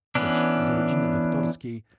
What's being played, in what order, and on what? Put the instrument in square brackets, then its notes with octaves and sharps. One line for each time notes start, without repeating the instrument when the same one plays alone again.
[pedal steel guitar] E3 B3 C#4 D4